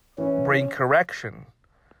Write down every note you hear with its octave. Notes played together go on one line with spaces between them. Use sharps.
E3 C#4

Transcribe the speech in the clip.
bring correction